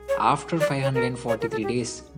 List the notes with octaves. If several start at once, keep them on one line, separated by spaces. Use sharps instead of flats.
C#5
D5
C#5
A#4
C#5
A#4
A4
G4